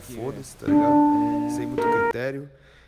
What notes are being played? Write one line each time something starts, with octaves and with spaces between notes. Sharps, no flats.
D4
A#4